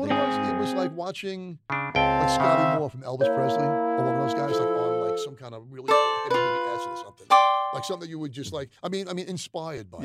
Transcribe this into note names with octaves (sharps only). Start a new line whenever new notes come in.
C4 G#4
C#3 D4
C#2 C4 F5 G5 A5
C#3 E5
A#3 E4 C#5
F3 A4
A4 C5 D5
F4 B4
D5 G5 C6 D6